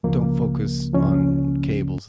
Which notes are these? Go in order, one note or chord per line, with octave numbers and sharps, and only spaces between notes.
C#2 C#3 F3 A#3
C#2 C#3 F3 C#4